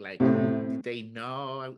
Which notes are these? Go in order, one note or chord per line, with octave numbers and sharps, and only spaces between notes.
A2 C3